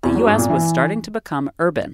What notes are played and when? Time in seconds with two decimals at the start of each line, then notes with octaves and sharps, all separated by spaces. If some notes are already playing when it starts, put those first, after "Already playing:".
0.03 E2
0.15 F#3
0.27 G#2
0.38 A#2
0.50 E3